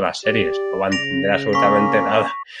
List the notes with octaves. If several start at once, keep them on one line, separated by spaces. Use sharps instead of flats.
G4 D5
C#3 A#6 D7 F7
A#3 C#4 C#6 B6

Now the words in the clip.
las series, no va a entender absolutamente nada.